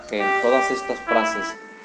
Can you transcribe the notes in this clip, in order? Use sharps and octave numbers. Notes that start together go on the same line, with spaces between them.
G4
G4
E4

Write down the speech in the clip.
que en todas estas frases